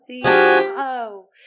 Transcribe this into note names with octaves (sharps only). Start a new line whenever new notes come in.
F3 G#3 D4 F#4 G4 G#5 B6